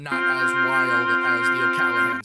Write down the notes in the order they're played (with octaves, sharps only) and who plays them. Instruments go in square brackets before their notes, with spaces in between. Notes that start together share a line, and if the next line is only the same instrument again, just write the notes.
[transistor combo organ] C4 F4